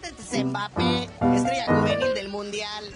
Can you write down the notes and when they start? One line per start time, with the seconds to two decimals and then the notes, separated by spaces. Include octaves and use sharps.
0.31 C3 G3 B3
0.76 G2 F3 B3
1.21 B2 G3 B3 F5
1.45 F5
1.67 G2 D#3 G#3 B3 D#5
1.82 D#5
1.90 D5
2.02 C5